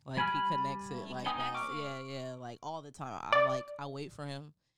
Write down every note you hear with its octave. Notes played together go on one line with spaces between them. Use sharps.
G3 G#5 B5 F6
D#4 G5 G#5 D#6
C#6 D6 F6
D5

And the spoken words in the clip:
Like he connects it He like connects that. it. Yeah, yeah. Like all the time. I like I wait for him,